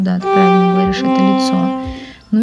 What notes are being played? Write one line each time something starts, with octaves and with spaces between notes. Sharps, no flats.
G4
C4